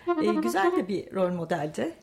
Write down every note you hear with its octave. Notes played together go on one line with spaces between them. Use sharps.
F4
D#4
F4
D#4
F4
F4
F#4